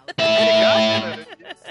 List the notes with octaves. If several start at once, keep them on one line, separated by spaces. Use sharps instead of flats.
A2 E5